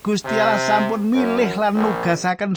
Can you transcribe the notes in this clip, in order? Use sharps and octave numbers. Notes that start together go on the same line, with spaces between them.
C3
F#2
A#1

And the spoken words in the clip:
Gusti Allah sampun milih lan nugasaken